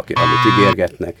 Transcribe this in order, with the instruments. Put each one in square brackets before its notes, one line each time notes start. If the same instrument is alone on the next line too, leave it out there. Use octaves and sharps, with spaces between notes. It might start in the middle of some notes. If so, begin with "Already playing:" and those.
[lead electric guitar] B2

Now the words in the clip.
amit ígérgetnek.